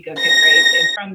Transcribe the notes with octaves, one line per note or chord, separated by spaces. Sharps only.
A#6